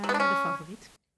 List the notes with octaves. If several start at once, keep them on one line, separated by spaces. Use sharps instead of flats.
F#3
B3
D4
C#4